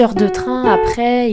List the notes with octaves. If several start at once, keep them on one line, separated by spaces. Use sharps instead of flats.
F#4
F#4 A4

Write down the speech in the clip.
euh, heures de train après